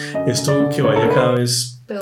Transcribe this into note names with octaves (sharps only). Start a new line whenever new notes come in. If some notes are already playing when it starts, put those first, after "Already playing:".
Already playing: D3
F#2 D#5
F#2
D5
D3
D3 C#5
A4
A#4
D3
B4
C5